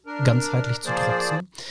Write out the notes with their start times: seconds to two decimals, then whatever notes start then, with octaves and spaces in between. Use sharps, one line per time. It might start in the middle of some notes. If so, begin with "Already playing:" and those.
0.06 D4 A#4
0.86 F3 A#3 G#4 C5 D5